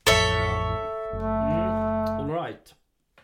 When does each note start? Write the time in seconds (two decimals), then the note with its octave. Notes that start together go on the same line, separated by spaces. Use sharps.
0.07 A1 F2 A4 C#5 E5
1.13 F#1 A3